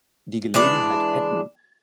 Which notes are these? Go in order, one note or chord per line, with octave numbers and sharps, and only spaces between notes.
E3 G#3 D4 D5